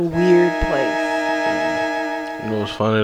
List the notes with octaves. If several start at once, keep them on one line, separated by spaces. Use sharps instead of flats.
D#4 A#4 E5 G#5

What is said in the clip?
weird place. You know what's funny